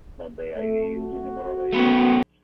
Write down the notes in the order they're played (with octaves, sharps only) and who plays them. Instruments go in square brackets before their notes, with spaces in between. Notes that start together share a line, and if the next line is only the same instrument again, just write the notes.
[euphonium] A3
F#4
[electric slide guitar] A3 B3 C#4